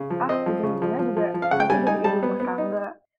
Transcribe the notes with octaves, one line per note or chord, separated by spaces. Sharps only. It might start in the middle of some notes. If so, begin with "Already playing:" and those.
Already playing: C#3
F3
C4 D#5
F3
C#3
F3
F3
F3
F3
F5
C#3 F#5
G5
G3 G#5
D#4 G#5
G3 A5
B3
B3
D#4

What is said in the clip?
ah ujung-ujungnya juga nanti jadi ibu rumah tangga.